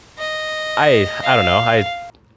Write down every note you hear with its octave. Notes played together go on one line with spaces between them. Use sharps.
D#5
F5